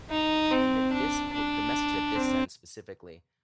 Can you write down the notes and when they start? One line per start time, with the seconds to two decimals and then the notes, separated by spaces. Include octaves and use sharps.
0.10 D#4
0.51 C4
0.93 D4
1.34 D4
2.15 C4